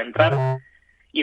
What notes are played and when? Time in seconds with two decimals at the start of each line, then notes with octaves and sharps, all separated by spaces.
0.18 A2
0.30 C#3
0.37 C3